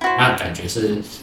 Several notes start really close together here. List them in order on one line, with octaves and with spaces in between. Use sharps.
E4 F#4 C5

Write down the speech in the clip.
那感觉是。